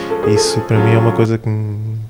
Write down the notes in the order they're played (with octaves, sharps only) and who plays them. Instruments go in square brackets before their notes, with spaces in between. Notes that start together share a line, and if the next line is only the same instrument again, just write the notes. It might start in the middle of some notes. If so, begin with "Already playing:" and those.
Already playing: [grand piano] F3 G#3 C#4 F4
[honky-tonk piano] A4
G#4
A4
[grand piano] F#3 C#4 F4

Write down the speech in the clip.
Isso para mim é uma coisa que